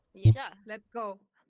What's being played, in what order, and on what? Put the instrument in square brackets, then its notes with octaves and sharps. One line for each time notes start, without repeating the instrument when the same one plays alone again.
[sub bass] A2